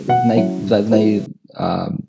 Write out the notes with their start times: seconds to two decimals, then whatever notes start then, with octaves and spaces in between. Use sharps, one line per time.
0.09 B2 F#5
0.36 F#3 C#4 E4
0.63 G2
0.91 F#3 B3 E4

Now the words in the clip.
w naj, w naj,